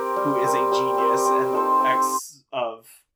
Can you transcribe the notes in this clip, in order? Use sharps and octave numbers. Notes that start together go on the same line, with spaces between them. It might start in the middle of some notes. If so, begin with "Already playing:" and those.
Already playing: C4 G4 A#4
G3
C4 G4 A#4
G3
C4 G4 A#4
C4
D#4 A4 C5
C4